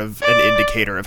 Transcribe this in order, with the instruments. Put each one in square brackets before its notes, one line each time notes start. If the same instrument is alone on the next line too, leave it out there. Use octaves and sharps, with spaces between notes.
[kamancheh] D5